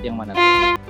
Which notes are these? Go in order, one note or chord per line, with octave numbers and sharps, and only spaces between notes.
F4